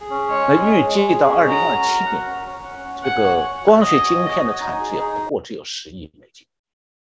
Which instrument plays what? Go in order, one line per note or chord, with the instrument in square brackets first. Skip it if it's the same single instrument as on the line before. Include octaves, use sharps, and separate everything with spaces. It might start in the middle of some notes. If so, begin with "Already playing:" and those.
Already playing: [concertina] G#4
C#4
[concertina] G#3 [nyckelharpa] C#5
[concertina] G#4
G#3
G#3
G#4
C#4
[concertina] F#4 [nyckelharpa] A#5
[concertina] F#4
A#4
F#5
C#4
C#4
F#5
C#4
[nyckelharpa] F#5 [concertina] G#5
[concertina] C#5
C#5
F#4
[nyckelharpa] D#5 [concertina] G#5
[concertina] C#5
F#4
G#5
D#4
G#4
D#4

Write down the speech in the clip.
那预计到二零二七年，这个光学晶片的产值也不过只有十亿美金。